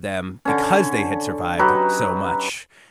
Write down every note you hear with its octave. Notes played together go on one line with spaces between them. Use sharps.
D3 C#4
F#3 D#4 G4 B4